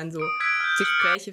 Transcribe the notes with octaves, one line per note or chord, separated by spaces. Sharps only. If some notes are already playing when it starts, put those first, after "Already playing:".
D#6 D7
E6 F#6 G#6 B6 D7
F6 G6
F6 C#7 F#7
D6 F#6 A6 C#7